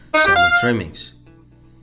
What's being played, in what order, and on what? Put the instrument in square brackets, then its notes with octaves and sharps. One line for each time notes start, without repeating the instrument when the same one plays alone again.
[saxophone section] D#4
G4
F5